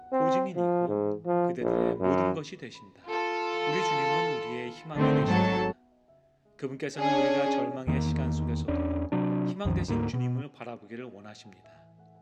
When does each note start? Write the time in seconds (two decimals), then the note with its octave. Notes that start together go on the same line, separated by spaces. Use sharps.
0.12 C4
0.56 F3
0.89 G#2
1.27 F3
1.61 A#1
2.00 F#2
3.07 F4 A4
4.95 D3 D#3 A3 C4
5.27 G#1 G#2 F#3 A4 A5
6.98 C#4 D4 G#4
7.87 E2 D#3 A#3
8.68 E2 C#4 D4
9.12 C3 F#3 D4
9.65 C2 F#2 D#3 F3
9.88 D2 G#2 A#3
10.13 B2